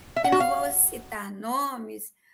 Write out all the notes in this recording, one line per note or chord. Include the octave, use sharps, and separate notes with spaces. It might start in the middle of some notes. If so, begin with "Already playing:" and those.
E5
F#5
F#4
F5